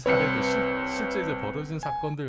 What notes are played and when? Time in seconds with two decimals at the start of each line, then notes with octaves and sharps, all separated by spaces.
0.06 C2 C4 B4 C#5 C#7
1.83 G#5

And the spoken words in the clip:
사례들 실, 실제 이제 벌어진 사건들